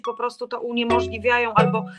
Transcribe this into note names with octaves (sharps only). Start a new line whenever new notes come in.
C#6
F2 F#4 E5 D7 E7
D#3 F#3 B4 F#5 D#6 E7